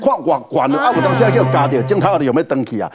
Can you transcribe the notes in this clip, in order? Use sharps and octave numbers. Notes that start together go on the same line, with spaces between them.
C3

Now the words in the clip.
矿管管了，阿不当下叫嘎掉，检查有没有登记啊？